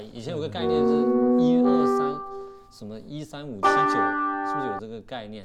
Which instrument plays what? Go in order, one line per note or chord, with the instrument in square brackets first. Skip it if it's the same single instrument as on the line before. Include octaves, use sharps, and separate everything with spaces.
[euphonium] A#3 [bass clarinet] F#4
[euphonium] B3
[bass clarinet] G4
[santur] D4 G4 D6